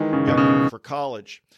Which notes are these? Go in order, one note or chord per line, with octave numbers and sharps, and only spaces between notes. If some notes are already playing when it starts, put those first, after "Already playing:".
Already playing: D#3 E3 G#3
C#3
B2
C#3